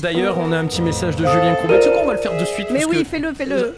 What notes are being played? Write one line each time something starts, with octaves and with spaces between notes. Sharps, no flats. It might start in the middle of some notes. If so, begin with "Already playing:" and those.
B3 A#4
F2 A2
C4 A4 C5 F5 D#6
F4 A#4 C5 D5 D#7
G#4 E5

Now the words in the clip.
D'ailleurs, on a un petit message de Julien Courbet. Tu sais quoi, on va le faire de suite. Mais oui, fais-le, fais-le.